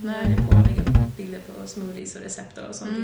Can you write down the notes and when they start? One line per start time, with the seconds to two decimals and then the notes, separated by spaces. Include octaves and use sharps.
0.25 G#2
0.38 A#2
0.51 G#2
0.65 A#2
0.78 D#3
0.87 C3
0.95 A#2